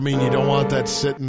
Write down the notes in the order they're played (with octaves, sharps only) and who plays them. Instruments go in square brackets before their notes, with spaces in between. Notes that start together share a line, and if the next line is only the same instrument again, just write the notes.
[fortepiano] C#3 B4 [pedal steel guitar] G3 [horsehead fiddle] A#3 A4